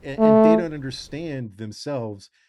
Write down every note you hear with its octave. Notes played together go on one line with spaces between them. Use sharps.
A3